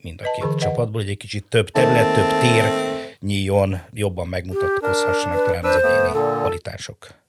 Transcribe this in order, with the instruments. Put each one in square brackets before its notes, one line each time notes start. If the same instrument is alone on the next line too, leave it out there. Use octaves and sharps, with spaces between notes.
[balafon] B4 D#5 A5
D3 E3 G#4 C#6
B4 D#5 F#5
[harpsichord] D#2 G#3 [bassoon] A3 [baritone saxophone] C4 [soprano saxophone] A5
[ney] G4
[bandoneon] D4 [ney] A#4
[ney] B4
[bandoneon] D4 B4 E6 [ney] C5
[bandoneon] A3 B3
[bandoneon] A#2 D3 [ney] A4